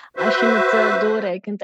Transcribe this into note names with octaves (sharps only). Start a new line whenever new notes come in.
F#4 B4 C5 E5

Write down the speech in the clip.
Als je het doorrekent.